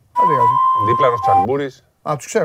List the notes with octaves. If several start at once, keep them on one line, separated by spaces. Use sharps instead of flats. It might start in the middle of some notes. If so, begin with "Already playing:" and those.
B5
C6
B5
C6
G5